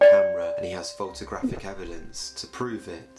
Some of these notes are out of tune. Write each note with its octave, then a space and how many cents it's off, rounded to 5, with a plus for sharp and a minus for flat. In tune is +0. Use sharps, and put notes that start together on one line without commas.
D5 -10 G5 +0